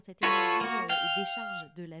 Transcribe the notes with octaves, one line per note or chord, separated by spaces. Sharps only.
F4 F#4 A4 B4 C#5
A#3 F#4
F5 G5